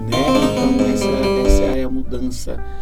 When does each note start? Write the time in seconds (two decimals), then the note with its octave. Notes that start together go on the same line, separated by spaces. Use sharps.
0.12 D#3 F4
0.28 C4
0.35 G#2 D4
0.42 D#4
0.57 B3
0.79 G#2
1.01 G3
1.23 G3
1.45 G2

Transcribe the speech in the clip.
Né? Então essa, essa é a mudança